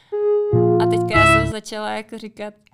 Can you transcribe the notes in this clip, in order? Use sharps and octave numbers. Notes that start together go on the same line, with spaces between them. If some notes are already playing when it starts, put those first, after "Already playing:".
G#4
A#2 F3 F4
C#2 G#2 C#3 E4 E5